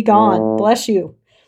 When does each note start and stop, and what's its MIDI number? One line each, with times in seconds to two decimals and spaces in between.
0.11 0.62 45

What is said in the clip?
gone. Bless you.